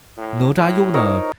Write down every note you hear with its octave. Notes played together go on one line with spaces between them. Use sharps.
A2
A2
D#4 A#4 C#5